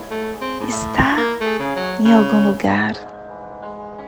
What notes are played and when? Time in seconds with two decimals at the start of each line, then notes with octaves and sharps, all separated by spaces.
0.11 A3
0.42 C4
0.60 A2
1.18 A#3
1.41 A3
1.59 C#3
1.76 F#3
2.05 C#3